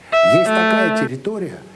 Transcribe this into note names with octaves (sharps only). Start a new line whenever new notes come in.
E5
A3